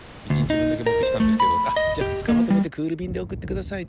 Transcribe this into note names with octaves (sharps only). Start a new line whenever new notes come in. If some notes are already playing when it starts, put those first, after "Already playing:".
D2
D#4
A#4
C5
A3
B5
D#5
G4
A#3
G3